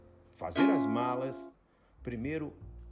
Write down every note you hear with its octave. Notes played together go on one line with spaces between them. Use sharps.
C#4 D4 F4 E5